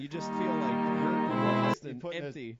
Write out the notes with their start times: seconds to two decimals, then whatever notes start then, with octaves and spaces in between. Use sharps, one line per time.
0.15 D#3 G3 A#3 D#4
1.33 B2 G#3 C4 E4